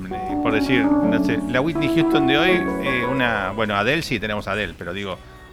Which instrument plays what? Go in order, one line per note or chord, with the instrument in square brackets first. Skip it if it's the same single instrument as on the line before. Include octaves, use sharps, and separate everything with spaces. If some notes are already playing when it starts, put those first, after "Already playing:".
Already playing: [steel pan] F#3
F#4
D4
C#4
C#4
D4
F#3 A3 C#4
E4
E4
F#4
F#3 A3 C#4 C#5
B4
C#5
B4